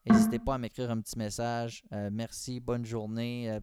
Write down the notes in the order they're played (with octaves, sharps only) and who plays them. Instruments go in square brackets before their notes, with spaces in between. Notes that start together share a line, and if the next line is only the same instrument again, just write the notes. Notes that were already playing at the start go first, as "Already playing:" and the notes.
[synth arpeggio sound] A3 A#3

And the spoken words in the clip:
N'hésitez pas à m'écrire un petit message. merci, bonne journée.